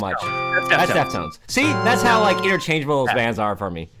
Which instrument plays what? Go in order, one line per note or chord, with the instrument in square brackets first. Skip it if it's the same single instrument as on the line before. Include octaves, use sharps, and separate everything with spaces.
[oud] C3 F3 [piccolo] D6
[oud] A2 G3 [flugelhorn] F#3 [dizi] C6 [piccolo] F6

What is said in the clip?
much. That's Deftones. That's Deftones. See, that's how like interchangeable those bands are for me.